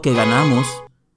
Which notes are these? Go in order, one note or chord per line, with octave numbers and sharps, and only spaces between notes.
G#4 B4 C6 C#6 D#6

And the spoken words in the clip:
que ganamos,